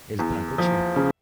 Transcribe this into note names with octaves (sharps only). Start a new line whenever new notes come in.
E2
F3
C#3